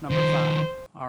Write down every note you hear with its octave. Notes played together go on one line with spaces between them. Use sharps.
D#3 F3 C5